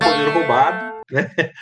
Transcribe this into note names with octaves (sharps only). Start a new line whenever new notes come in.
A3 F5 C#6 A6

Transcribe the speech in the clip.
poder roubado, né?